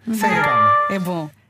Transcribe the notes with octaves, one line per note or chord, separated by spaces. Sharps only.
A5
G#4
A#4
D5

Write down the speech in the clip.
Sim. Calma. É bom.